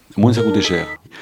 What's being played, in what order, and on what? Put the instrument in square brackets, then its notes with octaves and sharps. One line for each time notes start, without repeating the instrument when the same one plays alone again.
[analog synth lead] A2
[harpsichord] A#4
[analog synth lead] D4
[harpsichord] D#4 A4 [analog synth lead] B6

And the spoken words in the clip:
moins ça coûtait cher.